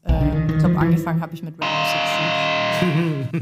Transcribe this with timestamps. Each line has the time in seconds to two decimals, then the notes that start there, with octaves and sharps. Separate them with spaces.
0.09 B1
0.21 D3
0.32 D#3
0.49 D#3
0.65 F3
0.81 E3
1.62 D#4 F4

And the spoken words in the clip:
Ähm, ich glaube, angefangen habe ich mit Rainbow Six Siege. Also,